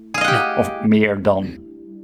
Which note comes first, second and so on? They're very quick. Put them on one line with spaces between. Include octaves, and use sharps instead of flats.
G#4 F5 D#5 F#5 G4